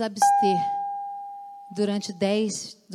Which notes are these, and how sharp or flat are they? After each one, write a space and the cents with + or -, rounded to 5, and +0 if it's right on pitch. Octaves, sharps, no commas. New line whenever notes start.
G5 +45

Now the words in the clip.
abster durante dez,